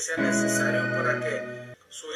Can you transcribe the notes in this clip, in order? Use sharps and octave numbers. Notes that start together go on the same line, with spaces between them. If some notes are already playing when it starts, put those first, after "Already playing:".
B2 G#3 C#4 E4 D#5 F#6